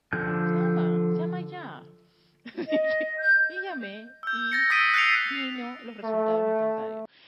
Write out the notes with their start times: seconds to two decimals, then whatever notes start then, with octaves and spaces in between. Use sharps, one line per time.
0.13 D3 F3 G6
2.67 D#5
3.19 G6
4.23 E6 G6
4.52 A6 A#6 C#7
4.70 D#6 E6 A#6 B6 D7 D#7
4.94 F#6 A6 C7 C#7 F7
6.04 A3